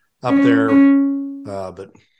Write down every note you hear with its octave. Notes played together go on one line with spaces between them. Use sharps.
C#4
C#4